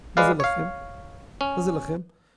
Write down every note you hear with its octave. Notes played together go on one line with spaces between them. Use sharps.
G#3 B4 D5 F5
C#5 F5
C#4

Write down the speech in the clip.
מה זה לכם? מה זה לכם?